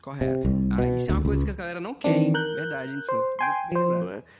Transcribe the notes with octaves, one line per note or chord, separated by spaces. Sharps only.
C3
C2
B2
D2
C#2
D#3 E3 C4 D4
A#4 F#6 G6
C5
G5 G#5 C6
F3 C5